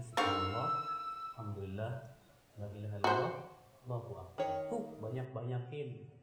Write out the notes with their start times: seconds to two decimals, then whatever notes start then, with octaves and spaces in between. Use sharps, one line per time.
0.17 D3 D#3 C4 F5 C#6 E6
3.04 F#4 C5
4.38 D#3 C#5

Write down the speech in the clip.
Subhanallah, Alhamdulillah, La ilaha illallah, Allahu Akbar. Tuh banyak-banyakin.